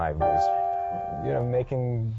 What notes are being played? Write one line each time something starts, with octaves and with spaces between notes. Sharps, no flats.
G4 D5 F5 G5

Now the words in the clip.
I was, you know, making